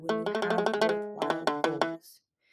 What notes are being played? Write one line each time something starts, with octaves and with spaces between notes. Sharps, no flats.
A3
G#3
A3
G#3
A3
G#3
A3
G#3
A3
G#3
D3
E3
D3
E3
E3